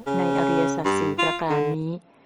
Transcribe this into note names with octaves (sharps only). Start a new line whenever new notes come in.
C#3
G2
F4
D3